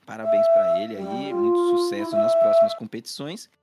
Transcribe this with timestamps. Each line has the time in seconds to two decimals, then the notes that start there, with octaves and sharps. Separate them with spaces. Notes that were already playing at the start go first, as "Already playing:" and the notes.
0.23 E5
0.95 G3
1.29 F4
1.95 E4
2.11 E5